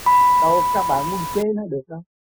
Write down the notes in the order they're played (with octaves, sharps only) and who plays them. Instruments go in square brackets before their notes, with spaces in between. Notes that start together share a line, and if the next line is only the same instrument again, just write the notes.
[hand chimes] B5